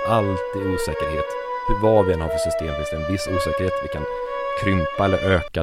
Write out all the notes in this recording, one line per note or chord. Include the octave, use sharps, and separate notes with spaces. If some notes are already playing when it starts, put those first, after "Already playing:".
Already playing: C#5
B4
A#4
C#5
B4
A#4
E5
D5
D5
C#5
C#5
B4
C#5
D5